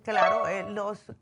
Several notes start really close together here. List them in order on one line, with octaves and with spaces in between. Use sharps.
F#5 D5 E5 C#6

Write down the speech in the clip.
claro, eh, los,